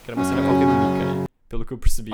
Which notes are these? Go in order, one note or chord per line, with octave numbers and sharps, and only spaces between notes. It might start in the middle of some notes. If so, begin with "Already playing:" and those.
F#2 C#4
C#3
F#3
F#2
F#2
C#3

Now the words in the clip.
que era uma cena Ok. qualquer do Mickey, pelo que eu percebi.